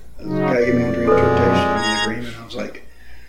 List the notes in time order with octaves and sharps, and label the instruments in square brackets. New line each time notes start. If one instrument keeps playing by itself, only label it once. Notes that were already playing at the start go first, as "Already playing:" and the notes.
[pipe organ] C#3 F#3 D#4
[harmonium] F2 D5 [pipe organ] B2
[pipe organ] F#2 B2 [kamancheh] G#3 [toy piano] A4 B4
[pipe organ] A#5 G#6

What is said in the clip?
a guy gave me a dream interpretation. I mean, a dream, and I was like,